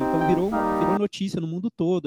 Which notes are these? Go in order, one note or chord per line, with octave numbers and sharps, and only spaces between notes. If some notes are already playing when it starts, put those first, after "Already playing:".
Already playing: C4 D#4 G4
G5
G3 A#3 D#4 G4 F5